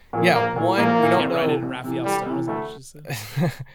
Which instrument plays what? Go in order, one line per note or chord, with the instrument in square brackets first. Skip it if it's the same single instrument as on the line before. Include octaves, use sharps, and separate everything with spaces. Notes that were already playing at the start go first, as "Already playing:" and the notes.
[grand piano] A#2 F3 A#3
[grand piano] A#1 [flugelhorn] A#3
[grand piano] A#2 A3 E4
[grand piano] A#1 [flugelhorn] A#3
[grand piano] A#2 A3 E4
C2
C3 E3
C2
C3 E3
[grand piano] D2 [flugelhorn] G3
[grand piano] C3 E3
[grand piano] D2 [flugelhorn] A3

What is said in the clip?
yeah, one we don't can't write it in know. Rafael Stone. Is that what you just said?